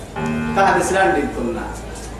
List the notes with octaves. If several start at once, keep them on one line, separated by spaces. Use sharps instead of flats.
D#2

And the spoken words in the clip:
تا تهل إسلام دين كنا